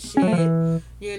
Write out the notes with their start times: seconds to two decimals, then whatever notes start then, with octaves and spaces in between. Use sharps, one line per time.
0.17 C#4
0.22 F#3
0.27 A3
0.33 F3
0.38 E3